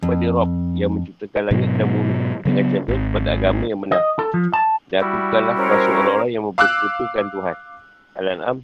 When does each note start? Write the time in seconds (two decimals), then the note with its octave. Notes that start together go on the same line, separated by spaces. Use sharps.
0.03 F2
1.51 G#2 B2 F#3
2.45 C#3 F#3 G3 B3
2.88 G#1
3.92 D#5
4.19 A4
4.34 F3
4.53 A5
5.01 G3 E4 F#4
5.56 C#4 A#4 C5
6.58 F5 D6 E6 F#6